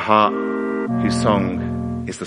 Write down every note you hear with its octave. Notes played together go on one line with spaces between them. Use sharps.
A3 C4 D#4 G4 A#4
E2 B2 F#3 A#3
E2 B2 F#3 A#3